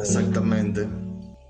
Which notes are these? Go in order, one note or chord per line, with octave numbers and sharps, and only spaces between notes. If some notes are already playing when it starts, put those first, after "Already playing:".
G#2 F#3 A3